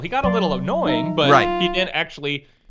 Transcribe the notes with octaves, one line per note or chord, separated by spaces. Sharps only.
F#3 D5 C6
D#4 E5 A#5
F4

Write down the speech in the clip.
He got a little annoying, but Right. he didn't actually